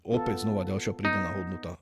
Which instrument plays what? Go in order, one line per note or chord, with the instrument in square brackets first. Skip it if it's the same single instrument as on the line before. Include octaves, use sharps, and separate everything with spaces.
[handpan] B3 F4 A4
[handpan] B3 [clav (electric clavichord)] D#4